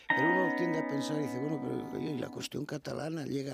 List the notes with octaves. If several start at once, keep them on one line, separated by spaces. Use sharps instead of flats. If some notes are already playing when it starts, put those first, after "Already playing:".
B3 C#4 D#4 A#5